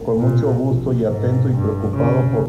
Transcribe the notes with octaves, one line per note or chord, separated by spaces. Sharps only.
A#2
A#1
G#2
G2
C#3